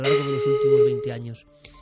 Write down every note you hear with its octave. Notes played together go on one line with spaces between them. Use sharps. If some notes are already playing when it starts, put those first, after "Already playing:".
G#4